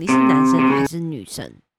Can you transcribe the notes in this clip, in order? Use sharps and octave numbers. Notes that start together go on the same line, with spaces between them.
C3
C3
C#3